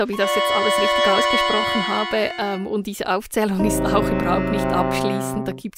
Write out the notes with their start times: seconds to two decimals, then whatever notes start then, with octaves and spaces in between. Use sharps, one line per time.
0.19 F4 D5 F#5 B5 C#6
3.59 G#1 C3 F#3 D#4